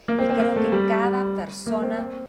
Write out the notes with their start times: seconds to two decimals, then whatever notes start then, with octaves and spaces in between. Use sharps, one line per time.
0.08 A#3
0.19 C4
0.30 C4
0.40 A#3
0.56 A3
0.72 G3
1.04 G3
1.67 A#3
1.82 C4
1.98 C4